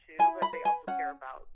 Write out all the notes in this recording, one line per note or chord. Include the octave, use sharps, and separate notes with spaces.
E4 G#5
B5
B4
G#5
C#4 F#5